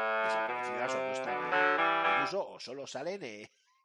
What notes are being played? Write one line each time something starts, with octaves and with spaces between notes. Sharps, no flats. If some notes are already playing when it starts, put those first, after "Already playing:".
Already playing: A2
B2
C3
B2 D3
D3 F#3
E3 G3
E3 G3